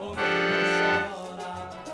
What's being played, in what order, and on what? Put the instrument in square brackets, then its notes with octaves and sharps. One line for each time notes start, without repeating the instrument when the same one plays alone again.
[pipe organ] F3 D4 G4 A4 F#5